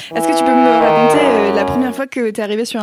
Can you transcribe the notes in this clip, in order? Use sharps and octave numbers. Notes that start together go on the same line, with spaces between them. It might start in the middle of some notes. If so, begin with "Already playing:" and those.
E3
D#3
F#2